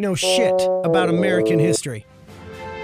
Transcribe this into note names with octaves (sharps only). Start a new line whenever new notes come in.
F#3
E3
A2
A2
G#2
A2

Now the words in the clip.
know shit about American history.